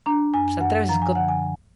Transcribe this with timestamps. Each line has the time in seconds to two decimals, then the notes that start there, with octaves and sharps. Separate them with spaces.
0.06 D4 A#5
0.34 F#2 G#5
0.61 F#2 F#5
0.89 F3 A#5
1.02 G#5
1.15 D3 F#5
1.29 G#5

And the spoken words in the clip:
pues a Travis Scott,